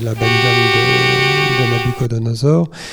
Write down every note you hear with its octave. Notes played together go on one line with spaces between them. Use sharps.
F#4 G4